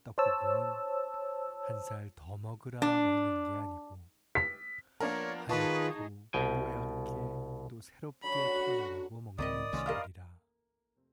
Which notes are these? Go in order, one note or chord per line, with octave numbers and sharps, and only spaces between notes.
C5 C#5 A5 E6
D4
B6
F3 A#3 B3 D4 A#4 C#5
D#3 D#4 F4 G#4 B4 D#5 A5 C#6
C2 B2 G5 G#5
D3 F#3 C#4 F#4 B5
C#2 D#3 C4 E4 D5 D#5 D#6
C2 D#3 A3 C#4 F4 F#4
E4 A#4 C5 D#5 F5 F6